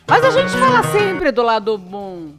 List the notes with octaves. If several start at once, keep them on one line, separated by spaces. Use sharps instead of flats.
D#3
D#3
F#3
B3
D#3
D#3
F#3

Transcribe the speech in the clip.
Mas a gente fala sempre do lado bom.